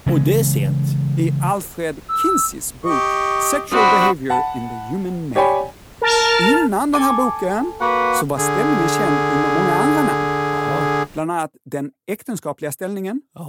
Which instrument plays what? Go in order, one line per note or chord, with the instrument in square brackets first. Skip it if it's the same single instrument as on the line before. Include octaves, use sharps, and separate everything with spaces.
[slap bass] C#3 E3 G#3
[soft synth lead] E6
[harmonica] G4 D#5 C#6
[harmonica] C4 D4 D#6 [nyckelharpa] F#4 B5
[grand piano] F#5 A5 B5
G4 C#5 D5 G5 G#5 B5
[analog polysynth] A#4 A5 F6
[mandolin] A4 G#5 D6
[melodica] A#3 F#4 F#5 [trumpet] B4
[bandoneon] D3 G#4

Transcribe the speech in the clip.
Och det är sent. I Alfred Kinseys bok Sexual Behavior in the Human Male. Innan den här boken så var ställningen känd under många andra namn. Jaha. Bland annat den äktenskapliga ställningen,